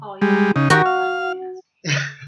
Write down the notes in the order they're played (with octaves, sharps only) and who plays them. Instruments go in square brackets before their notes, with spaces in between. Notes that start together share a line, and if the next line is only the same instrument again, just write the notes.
[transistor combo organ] G3 G#3
C#3 D#4
[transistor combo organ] D#3 G4 A#4 [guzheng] F#4
[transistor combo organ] F5